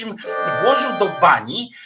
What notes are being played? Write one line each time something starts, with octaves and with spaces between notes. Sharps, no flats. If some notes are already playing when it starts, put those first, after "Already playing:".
D4 A4 C5 D5 D#5 G5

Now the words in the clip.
im włożył do bani,